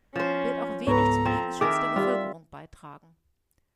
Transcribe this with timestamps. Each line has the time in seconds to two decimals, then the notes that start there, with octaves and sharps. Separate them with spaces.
0.16 F3 C#4 C5
0.87 C#2 G#2 B3 A4 B4 C#5 A#5
1.25 F3 C4
1.61 D#3 G#4 A#4 E5 D6
1.96 G3 F4